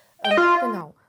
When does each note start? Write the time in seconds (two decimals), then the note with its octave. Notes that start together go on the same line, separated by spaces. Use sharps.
0.24 G5
0.31 D#5
0.37 F4